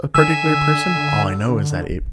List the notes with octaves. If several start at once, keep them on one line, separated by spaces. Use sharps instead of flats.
D3 E5 G#5 E6